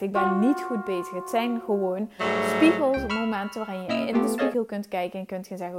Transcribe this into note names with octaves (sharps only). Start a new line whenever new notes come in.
F4 F#4
G#2 F#3 G3 A3
C#2 G5
B5 C#6 E6 F6
A#2 C#3 E4 D#5 E6 F6
A3 B3 F4 G4 A4
G#4 A4 C#5 D#5 F5 A5